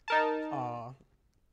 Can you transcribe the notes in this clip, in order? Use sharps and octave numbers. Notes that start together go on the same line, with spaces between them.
D#4 A#4 A5